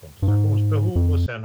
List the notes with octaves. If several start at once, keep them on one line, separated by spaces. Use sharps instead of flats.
G2
G#2
F2